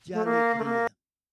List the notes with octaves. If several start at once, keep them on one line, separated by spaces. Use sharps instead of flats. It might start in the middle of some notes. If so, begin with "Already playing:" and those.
A3
A#3
A3
A#3